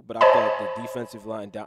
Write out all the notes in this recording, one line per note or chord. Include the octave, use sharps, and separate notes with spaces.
C5 C#5 D#5 G#5 A5 B5